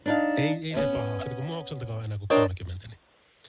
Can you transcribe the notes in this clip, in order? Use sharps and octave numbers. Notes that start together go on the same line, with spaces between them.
D4 D#4 F5
B3 C#4
D4 A#4 C5 C#5 D#5 G5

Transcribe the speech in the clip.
ei, ei se paha ole. Kun muhokseltakaan on enää kuin 30, niin